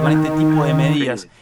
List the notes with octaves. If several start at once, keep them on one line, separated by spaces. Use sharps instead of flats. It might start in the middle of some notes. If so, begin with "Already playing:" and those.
Already playing: D#3